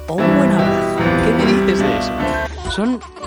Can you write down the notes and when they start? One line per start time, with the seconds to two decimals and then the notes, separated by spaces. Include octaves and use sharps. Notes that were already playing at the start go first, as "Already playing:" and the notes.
0.18 G2 E3 G3 C4 E4
0.58 B2 B3 E4 G4
0.98 E2 C3 F3 B3
1.38 D2 C3 G3
1.78 B2 A3 D4 F4
2.18 D3 A3 C4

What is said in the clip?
O un buen abrazo. ¿Qué me dices de eso? Son